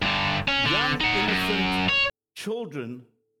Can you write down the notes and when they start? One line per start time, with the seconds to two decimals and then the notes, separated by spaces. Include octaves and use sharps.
0.02 G2 D3
0.48 C#4
0.66 D3
1.01 D#4 F#5
1.28 F#2
1.89 C#5